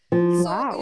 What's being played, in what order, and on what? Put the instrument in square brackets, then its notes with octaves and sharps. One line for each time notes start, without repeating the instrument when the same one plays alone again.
[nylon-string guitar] F3